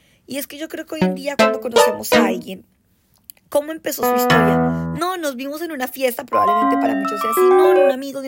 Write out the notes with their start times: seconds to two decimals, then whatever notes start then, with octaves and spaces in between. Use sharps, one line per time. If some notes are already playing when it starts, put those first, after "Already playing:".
1.02 F#3
1.39 A3 C5 E5 E6
1.76 A#4 B4 D5 D#5 A5
2.12 A#3 B3 D#4 B4
4.03 B3
4.30 E2
6.33 C6
6.48 F5
6.62 C#4
6.85 E5
7.05 E6
7.21 D6
7.37 F#4
7.51 G5
7.64 D5
7.76 C#5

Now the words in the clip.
Y es que yo creo que hoy en día cuando conocemos a alguien, ¿cómo empezó su historia? No, nos vimos en una fiesta, probablemente para muchos sea así, no, un amigo de